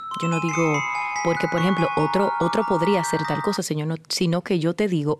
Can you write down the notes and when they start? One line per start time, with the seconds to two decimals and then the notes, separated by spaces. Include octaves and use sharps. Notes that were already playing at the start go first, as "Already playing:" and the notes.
Already playing: E6
0.11 C6
0.23 E7
0.32 G#5 D#7
0.49 C7
0.53 D#6 C#7
0.67 C#7
0.74 B5 C7
0.95 G#5
1.16 G#5 B6
1.37 F#6
1.58 C#6
1.78 G#5
1.99 A#5
2.20 F6
2.41 D6
2.62 A#5
2.83 A#5 B6
3.04 G6
3.24 D#6 A#6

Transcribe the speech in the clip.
Yo no digo porque por ejemplo otro, otro podría hacer tal cosa, señor, sino que yo te digo